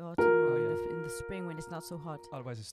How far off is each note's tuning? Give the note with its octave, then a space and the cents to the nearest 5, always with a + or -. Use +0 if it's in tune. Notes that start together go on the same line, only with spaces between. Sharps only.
F4 +30 A#4 +0